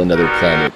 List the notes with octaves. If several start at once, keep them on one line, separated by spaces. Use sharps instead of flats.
G3 B3 D#4 F#4 A#4